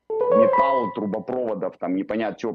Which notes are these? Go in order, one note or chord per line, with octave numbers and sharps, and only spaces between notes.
A4
B4
C#5
C5
B5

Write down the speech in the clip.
металл, трубопроводов, там непонятно чего.